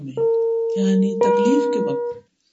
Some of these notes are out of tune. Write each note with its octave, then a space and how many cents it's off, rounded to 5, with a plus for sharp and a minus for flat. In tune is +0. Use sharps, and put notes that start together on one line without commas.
A#4 -35
A#4 +45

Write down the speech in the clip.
میں یعنی تکلیف کے وقت،